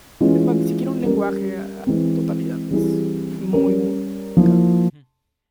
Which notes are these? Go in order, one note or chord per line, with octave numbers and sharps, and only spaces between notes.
E3 G#3 C#4 F4
G3 C#4 G4 A#4
E3 G#3 C4
E3 G3 C4 E4 G#4
G3 C#4 G4 A#4
F3 A#3 E4